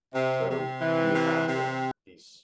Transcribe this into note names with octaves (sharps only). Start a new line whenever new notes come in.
C3
C3
E3
C3
C3